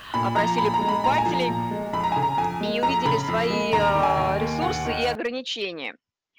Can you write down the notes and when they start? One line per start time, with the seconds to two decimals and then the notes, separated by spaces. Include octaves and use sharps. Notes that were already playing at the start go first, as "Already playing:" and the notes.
0.14 A#2 B5
0.36 F3 A#5
0.58 A#2 B5
0.74 A#5
0.81 G#3
0.88 B5
1.04 A#2 A#5
1.18 G#5
1.26 F3
1.34 A#5
1.48 A#2
1.71 G#3
1.93 F2 B5
2.03 A#5
2.12 C#3 G#5
2.22 A#5
2.38 F2 G#5
2.61 G#3
2.83 F2 A#5
3.05 C#3 B5
3.28 F2
3.50 G#3
3.72 D#2 A#5
3.95 D#3
4.03 G#5
4.17 D#2
4.40 A#3
4.62 D#2 F#5
4.85 D#3